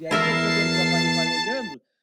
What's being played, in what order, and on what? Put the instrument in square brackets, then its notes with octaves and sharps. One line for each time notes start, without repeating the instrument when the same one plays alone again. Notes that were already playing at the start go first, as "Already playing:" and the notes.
[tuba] E2 [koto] E4 A#4 E5 [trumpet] A5 [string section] C7